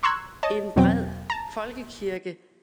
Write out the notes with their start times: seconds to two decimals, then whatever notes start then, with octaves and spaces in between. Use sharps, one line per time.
0.03 A#5 C6 C#6 E6 F#6 G#6
0.43 C#5 D#5 A5
0.76 E2 B2 F#3 C4 G5
1.30 A5 A#5